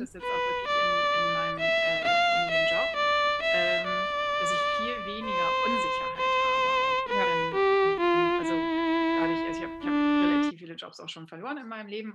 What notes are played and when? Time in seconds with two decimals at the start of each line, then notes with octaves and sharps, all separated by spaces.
0.22 B4
0.68 D5
1.59 E5
2.05 F5
2.51 E5
2.96 D5
3.42 E5
3.88 D5
5.25 C5
6.17 C5
7.08 B4
7.54 G4
8.00 F4
8.46 E4
9.83 D4